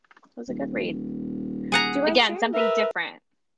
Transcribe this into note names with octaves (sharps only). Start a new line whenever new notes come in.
D#1
G#4 F#5 A#5
A#4 B4 E5